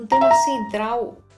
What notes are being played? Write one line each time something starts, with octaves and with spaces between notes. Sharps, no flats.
A#5
E5
A#5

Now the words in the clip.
um tema central